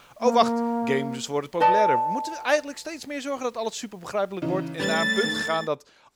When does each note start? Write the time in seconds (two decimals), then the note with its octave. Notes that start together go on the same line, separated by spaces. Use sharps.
0.21 A#3
1.60 B4 D5 D#5 A5
4.42 C#3 E3 D#4
4.80 G3 A3 C#4 B4 A6
5.24 D#3